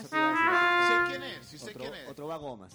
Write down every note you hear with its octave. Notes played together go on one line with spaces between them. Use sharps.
D#4
E4
F#4
F4